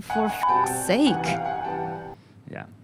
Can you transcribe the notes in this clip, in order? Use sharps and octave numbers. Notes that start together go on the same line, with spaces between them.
F#5 G#5
F#5 G#5
B2 G3 C4 G5 A5
C3 E3 G3 B3 F#5 G#5
F5 G5
F#5 G#5
C3 E3 G3 B3 G5 A5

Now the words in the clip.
For fuck's sake. Yeah.